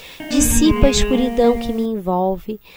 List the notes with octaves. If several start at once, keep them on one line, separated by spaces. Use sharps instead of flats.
D#4
D4
A#3
A#3
G#3
A#3
G#3
G#3
A#3
A#3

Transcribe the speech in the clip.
Dissipa a escuridão que me envolve,